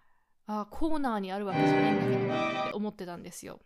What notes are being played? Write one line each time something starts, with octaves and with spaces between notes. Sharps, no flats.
D2 C3 D#3 D4 B4 G5
B2 G3 G#3
E4 D#5 G5 D6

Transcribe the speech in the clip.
ああ、コーナーにあるわけじゃないんだけどなって思ってたんですよ。